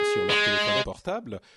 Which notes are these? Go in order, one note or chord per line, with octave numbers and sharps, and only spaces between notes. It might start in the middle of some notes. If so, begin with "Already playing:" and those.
Already playing: G#4
G#3